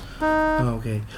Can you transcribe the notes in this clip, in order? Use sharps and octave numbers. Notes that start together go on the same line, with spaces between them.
D#4